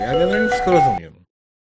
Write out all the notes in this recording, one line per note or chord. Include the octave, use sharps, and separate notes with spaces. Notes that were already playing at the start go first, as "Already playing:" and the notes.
Already playing: F#5
B4
F#6
F#5
G5